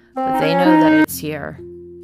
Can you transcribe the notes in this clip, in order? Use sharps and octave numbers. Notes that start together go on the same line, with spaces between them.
C4
D#4
C#4
D#4